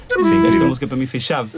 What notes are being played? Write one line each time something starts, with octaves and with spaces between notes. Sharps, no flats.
B4
F#4
E4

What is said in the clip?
É Esta incrível. música para mim foi chave.